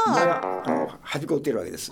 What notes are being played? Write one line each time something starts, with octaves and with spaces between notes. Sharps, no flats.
C4
F#2
D#2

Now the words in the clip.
あ根るがあのはびこっているわけです。